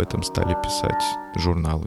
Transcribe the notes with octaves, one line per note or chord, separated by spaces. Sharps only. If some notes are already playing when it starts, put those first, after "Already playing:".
F#2 D#3
G3 D4
A#4 A5